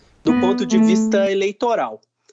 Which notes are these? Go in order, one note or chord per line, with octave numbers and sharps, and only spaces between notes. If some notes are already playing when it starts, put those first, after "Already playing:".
B3
A3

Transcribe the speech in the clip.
do ponto de vista eleitoral.